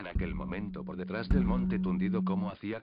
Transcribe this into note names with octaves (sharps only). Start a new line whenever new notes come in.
F#3
F#3